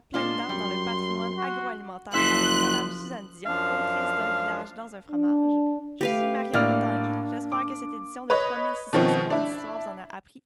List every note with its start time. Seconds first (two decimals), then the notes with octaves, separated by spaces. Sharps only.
0.14 A#2 G#3 D4 F4 C6
0.49 F#2 G3
1.37 F#4
2.13 F#1 F3 E5 C6 F#6
3.46 F#2 F3 D4 F5
5.10 D4
6.01 A3 G4 B4 F5
6.54 A2 A#3 D4 D5 F6
7.52 D6
8.30 B4 C#5 D#5
8.93 B2 D#3 F3 C4 C#4
9.30 D4 E4